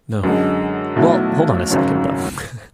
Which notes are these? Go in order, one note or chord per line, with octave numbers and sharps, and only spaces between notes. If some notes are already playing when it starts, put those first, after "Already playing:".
F#2 D3 G#3
B1 B2 A3 E4
G#1 F#2 C#3 F#3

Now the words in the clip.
No. Well, hold on a second, though.